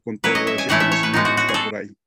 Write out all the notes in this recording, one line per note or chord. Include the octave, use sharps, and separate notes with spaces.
F#3 C#4 E4 B4
D#5
E5
G#5
A2 E3 A3 E4 F#5
E5
C#5
B4
A2 G#3 B3 D#4
F#4
F#4
G#4
A4